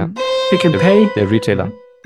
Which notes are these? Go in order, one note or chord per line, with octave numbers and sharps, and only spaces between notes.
C5
B4